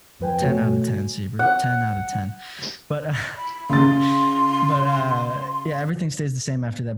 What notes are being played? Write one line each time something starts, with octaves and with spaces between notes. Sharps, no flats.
F2 F3 B4 G5 G#5
B2 A3 F#4 C#5 G#5
F#5
B5
C#3 C6 A6